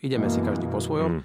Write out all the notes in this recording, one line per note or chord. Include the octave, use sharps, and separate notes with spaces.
F#2 B2 E3 G#3 A#3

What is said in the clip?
Ideme si každý po svojom.